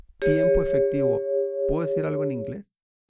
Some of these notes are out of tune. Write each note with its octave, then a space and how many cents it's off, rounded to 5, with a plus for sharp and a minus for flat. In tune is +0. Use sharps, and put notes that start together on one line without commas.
G4 +40 C#5 +0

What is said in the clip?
tiempo efectivo. ¿Puedo decir algo en inglés?